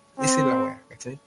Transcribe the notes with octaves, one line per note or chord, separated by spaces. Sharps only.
C4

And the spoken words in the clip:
Esa es la weá, ¿cachai?